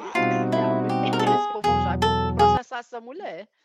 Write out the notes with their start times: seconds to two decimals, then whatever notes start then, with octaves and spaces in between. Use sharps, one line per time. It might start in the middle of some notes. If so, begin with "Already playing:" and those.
0.15 B2 G3 C4 D#4 F4 F#4
0.52 E4
0.89 G4
1.13 A#4
1.19 A4
1.27 G#4
1.64 E2 B2 F#3 G#4
2.02 A4
2.39 G#4